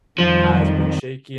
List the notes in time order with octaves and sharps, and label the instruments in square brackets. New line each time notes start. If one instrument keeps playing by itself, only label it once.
[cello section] F2 D#3 G3 [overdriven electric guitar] F3